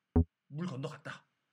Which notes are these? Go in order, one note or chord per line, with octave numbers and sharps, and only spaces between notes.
E2